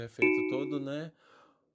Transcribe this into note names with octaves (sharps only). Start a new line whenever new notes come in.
D#4 F#4 C#7 D7 E7